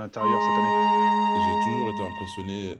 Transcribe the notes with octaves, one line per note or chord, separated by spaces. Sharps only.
G#3 A#5 C6